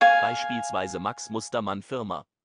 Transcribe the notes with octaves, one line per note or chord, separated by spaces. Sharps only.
F5 G#5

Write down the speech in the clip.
beispielsweise Max Mustermann Firma.